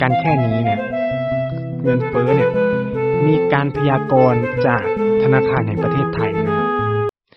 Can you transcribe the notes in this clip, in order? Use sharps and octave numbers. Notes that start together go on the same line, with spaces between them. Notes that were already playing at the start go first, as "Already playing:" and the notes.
Already playing: E3
C4 F5
G#5
B2
E5
B2 E5
F5
A3
C5
B3 E5
C3
C3
E3
B3
B4
C3
A4
C3 G#4
A4
F3
B4
G#3 B4
C3
C3 A4
F3
C4
D3
D3 G#4
A3
G#4
D4 A4
A4
B2
C5
B2 B4
C5
B3
A4
G#3 A4
C3
C4
E3
C4 G#4 A4
E3
E3 A4
A4
A3
G#4
B3
A2